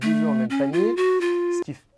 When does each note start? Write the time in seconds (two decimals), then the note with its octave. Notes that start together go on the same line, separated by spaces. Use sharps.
0.02 A3
0.50 C#4
0.73 F4
0.97 F#4
1.21 F4